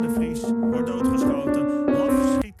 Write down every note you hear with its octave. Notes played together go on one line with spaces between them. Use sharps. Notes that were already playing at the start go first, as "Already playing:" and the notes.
Already playing: A3 A#3
A#3
A#3
A#3
B3
C4
D4
C#4
D4
C#4
C4